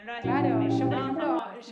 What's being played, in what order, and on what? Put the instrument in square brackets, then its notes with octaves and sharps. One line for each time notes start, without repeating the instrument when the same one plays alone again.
[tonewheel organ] G5
A#2 F#3 C#4 E4 F#4 F#5
F#5
G4 G5
E4 E5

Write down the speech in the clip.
No lo voy a Claro, yo por ejemplo, jamás.